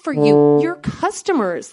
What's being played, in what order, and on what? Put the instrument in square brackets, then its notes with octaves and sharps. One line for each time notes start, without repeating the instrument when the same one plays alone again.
[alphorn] D3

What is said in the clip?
for you, your customers.